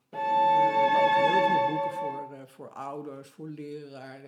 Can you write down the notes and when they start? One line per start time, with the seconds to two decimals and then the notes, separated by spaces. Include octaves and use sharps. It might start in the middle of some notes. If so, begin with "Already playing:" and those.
0.16 C#5 A5